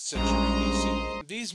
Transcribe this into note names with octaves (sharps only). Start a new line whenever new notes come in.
A#1 G2 C#3 G#3 C5 D#5 A#5